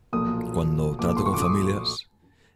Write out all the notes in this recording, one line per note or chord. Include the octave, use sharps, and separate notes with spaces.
B1 A#2 F3 A#3 D#6
B1 A#2 F3 A#3 D6
C6
C#6
D6
D#6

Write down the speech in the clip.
cuando trato con familias,